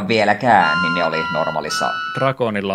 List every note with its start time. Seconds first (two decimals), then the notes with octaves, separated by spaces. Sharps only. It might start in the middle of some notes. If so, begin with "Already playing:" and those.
0.61 C6 F6
1.12 B5 F6
1.68 E6 F#6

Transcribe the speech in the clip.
ole vieläkään, niin ne oli normaalissa. Dragonilla